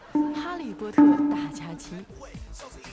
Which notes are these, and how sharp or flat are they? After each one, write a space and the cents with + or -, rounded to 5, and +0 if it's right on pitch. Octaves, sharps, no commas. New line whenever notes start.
D4 +25
D4 -5